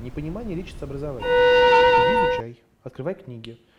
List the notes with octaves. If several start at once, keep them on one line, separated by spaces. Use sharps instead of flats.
B4 A#5